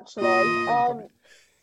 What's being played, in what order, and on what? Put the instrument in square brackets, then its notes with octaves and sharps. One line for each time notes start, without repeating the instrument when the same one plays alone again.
[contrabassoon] A#2 [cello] D#5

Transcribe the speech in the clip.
actually. Um,